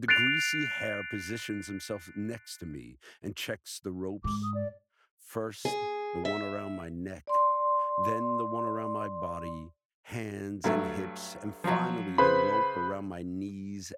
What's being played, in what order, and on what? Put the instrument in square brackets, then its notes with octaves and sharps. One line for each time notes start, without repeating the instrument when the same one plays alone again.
[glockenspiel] F#6 A6 C7 D7 F7
[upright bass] G#2 [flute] D6
[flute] D#6
D5
[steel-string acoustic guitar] G#4
E5
[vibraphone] D5 C6
[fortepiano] G2 F#3 A3
F3 F#3
[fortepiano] C#3 [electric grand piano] B4 C5 B5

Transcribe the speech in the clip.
the greasy hair positions himself next to me and checks the ropes. First, the one around my neck, then the one around my body, hands and hips, and finally the rope around my knees